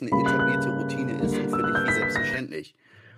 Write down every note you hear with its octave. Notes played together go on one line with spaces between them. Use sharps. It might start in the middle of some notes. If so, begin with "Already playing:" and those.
C#3 G3 A#3 B5
F#6
F#6
D3 G3 A#3
E6
F#6
G6
B6
B6
A#6